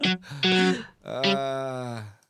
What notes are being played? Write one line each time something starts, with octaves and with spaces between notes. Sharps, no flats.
F#3
F#3
G3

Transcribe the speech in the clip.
呃。